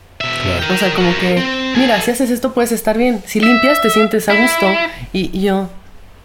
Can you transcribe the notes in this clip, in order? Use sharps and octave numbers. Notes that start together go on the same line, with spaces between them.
B2 E5
A#4 G5
F#4 A#4
C4
A4 G#5
E5
E4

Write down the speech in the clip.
Claro. O sea, como que, mira, si haces esto puedes estar bien. Si limpias te sientes a gusto. Y, y yo,